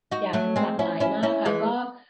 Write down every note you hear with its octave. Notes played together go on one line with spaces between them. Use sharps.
D#4 F#4
F#3 A3
G#3 C4
C#4 E4
C#4 E4
C#4 E4
E3 G#3